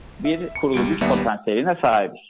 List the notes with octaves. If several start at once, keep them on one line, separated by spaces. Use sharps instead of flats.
E5
C#7
C#2 G3 D7
D#2 G3 B3 D5 E5 C#7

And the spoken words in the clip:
bir kurulu güç potansiyeline sahibiz.